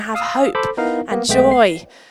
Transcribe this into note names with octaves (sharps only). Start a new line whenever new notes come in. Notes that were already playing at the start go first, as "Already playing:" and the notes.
F5 D#6 E6
A4 C5 B5 D6
B3 D#4 E4 A#4 F5
A#3 B3
B1 G#3 A3 B3 G5 B6
C7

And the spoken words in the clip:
have hope and joy.